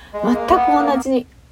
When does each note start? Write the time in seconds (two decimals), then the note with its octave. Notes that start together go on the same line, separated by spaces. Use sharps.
0.13 G#3
0.33 A#3
0.52 B3
0.79 A#3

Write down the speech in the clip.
全く同じ